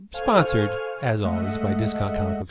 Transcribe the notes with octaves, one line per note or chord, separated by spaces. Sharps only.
A4 C5 F5 G#5 C#6 F6
G#3 A3 D#5 E5 F#5